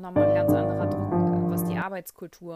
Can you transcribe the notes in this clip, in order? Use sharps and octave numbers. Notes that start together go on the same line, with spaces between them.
G#1 D5
G#1
G2
F3